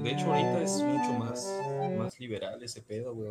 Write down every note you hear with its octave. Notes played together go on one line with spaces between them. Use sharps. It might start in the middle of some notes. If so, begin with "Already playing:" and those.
Already playing: D3
F#3
B2 A5
G3
D4
B3 A5
B2
G3
C#3 A5
F#3 G5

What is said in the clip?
De hecho, ahorita es mucho más, más liberal ese pedo, güey.